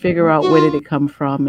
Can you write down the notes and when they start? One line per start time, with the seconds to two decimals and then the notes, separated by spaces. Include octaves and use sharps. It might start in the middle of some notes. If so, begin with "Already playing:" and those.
0.41 F#4
0.51 F4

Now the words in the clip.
figure out where did it come from.